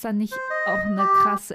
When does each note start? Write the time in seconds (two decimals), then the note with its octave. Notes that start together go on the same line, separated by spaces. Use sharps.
0.31 C5
0.50 D#5
0.98 G4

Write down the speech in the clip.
dann nicht auch eine krasse